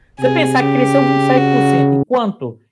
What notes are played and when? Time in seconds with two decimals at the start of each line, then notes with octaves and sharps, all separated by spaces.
0.20 C3 G#4
0.59 C#3 G4
1.37 F#4